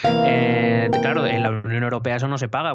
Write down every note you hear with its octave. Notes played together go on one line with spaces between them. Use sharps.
C3 E3 A#3 F5
G5